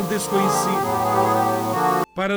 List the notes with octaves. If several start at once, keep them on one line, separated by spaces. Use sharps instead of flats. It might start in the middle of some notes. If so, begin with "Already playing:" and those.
Already playing: D3 F3 A#3
G4
G#4
G4
G#4
G4
A2 F#3 B3 G#4
G4
G#4
G4
G#4
G4
D3 F3 A#3 F#4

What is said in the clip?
o desconhecido, para